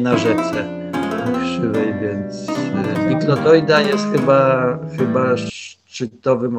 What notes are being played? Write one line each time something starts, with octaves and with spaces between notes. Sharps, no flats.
F2 C#3 F3 E4
D#4
E4
D4
F2 C#3 F3 C#4
G#3
A3
A#3
B3
C4
C#2 B2 G3 D4
D#4
C2 C3 E3 D4
D4
D#4
G#2 D#3 G3 A#3
G#3
G3
G#3
D#2 C#3 E3 G#3
A2 E3 G3